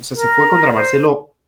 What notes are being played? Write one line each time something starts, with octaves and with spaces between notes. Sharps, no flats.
A#4
D5
C5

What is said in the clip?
O sea, se fue contra Marcelo